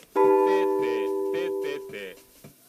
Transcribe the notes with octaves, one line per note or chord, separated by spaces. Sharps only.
D#4 G4 B4 A5 B5